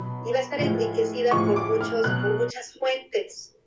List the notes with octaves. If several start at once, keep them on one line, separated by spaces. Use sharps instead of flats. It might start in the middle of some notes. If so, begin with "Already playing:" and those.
Already playing: B2 F#3 B5
A2 F3 G#3
A2 F3 G#3 C#6
D6
F6
B2 F#3 F#6